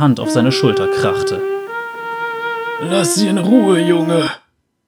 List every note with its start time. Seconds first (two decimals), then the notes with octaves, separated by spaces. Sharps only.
0.21 D#4
0.51 G4
1.40 G4
1.70 A#4
2.00 A#4
2.89 F4
3.18 D#4
3.49 D#4
3.78 D#4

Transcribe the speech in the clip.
Hand auf seine Schulter krachte. Lass sie in Ruhe, Junge.